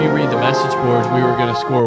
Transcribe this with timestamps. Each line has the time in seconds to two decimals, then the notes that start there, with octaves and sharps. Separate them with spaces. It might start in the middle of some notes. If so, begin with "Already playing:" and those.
Already playing: D2 C3 F3 A#4
0.21 D5
0.32 G#4 C5
0.76 F4 G#4
1.64 D#3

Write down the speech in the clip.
you read the message boards, we were going to score